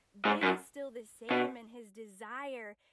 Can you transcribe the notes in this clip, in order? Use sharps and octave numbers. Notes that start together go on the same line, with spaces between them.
G#2
F#2
B2